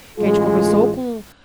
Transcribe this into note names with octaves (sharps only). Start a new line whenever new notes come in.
A1 G#3 F4 G#4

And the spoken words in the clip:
que a gente conversou com